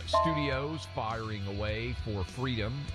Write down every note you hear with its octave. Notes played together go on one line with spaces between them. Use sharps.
D#5 E5 A5 C6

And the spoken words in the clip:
studios, firing away for freedom